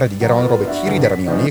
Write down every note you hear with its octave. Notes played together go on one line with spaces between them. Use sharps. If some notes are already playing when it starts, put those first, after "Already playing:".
F#3
B3 F4 A#4
D4 E4 F#4
G2 D3 E3 F#3
B6
B2 E3 F3 D4 D#4 F#4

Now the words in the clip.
دیگر آن را به تیری در میانه